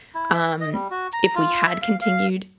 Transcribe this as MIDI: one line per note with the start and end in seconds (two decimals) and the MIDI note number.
0.15 0.31 64
0.33 0.52 76
0.61 0.70 75
0.73 0.88 55
0.91 1.07 66
1.13 1.35 82
1.35 1.63 65
1.67 1.79 76
1.82 1.97 77
2.01 2.27 77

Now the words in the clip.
Um, if we had continued